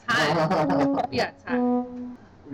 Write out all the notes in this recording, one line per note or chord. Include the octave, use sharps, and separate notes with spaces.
C#4
B3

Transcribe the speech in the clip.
time. We got time. What